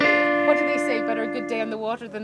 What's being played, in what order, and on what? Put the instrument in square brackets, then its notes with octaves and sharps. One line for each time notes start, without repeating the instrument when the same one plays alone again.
[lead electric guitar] D4 F4